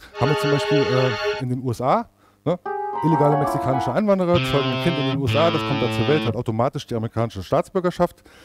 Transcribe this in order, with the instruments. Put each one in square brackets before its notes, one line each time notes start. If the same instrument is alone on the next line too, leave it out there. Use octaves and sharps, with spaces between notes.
[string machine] G#4 D#5 A5 C#6 F6 F#6
[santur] G4 G#4
C5 A#5 B5
A#3 C#4 G4 A4
C#5 F#5
E4 F4 A4 D6
A#4 F#5 G#5 B5
[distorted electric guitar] C3
A2